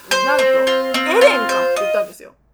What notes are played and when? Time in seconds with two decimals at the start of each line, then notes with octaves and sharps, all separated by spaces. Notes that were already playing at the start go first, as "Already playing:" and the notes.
0.11 C5
0.39 C4
0.67 F4
0.94 C4
1.21 F4
1.49 C5
1.76 D#5